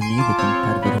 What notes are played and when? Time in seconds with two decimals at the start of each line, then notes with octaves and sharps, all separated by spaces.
0.01 G#5 C6 D7
0.18 F4 A5 D6
0.38 C4 C#5
0.82 A#2 B3 B5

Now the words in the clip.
neve comparvero